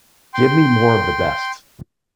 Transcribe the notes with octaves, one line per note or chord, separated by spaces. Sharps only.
G5 C6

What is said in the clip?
give me more of the best.